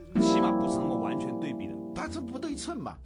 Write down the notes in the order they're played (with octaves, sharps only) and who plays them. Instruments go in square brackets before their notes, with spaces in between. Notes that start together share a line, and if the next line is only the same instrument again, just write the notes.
[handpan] F3 G3 A#3 C4 C#4 E4